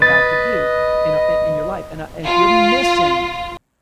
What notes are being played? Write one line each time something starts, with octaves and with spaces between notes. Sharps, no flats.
B4 D#5 A6
F4